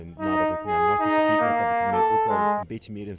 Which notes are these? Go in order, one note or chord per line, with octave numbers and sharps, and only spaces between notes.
D#4
G#4
D#4
A#3
A4
G#3